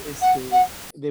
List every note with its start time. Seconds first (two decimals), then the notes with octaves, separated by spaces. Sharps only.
0.21 F#5
0.51 F#5